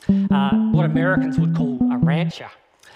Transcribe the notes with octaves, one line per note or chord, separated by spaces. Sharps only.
G3
G3
A3
D#3
C4
C4
E3
B3
B3
E3